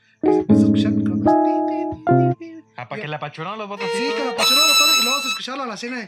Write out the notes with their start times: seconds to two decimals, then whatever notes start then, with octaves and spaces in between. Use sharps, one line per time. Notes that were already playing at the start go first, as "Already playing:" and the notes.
0.24 D#4 F#4 G#4
0.49 F#2 A2 G#3 A3 C#4 D#4
1.25 D#4 F4 D#5 E5 G#5
2.07 C3 F4 F5
3.78 A#4
4.40 E6